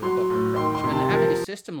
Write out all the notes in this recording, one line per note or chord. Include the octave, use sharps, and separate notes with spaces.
F#3 C6
A2
D#3 C6
C6
C3
A5
F3 A#4